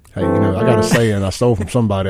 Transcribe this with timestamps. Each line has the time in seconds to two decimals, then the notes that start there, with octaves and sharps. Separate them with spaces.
0.17 G2 E3 A3 C4
0.56 A#2 F3 A3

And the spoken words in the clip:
Hey, you know, I got a saying I stole from somebody.